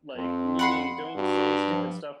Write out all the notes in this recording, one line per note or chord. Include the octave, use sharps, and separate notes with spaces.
F2 C4
F#5 B5 C6
G2 F#4
F3